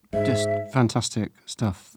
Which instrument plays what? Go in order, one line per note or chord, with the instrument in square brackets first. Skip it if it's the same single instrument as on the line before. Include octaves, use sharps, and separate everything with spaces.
[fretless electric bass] G#2 [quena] E5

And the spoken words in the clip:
just fantastic stuff.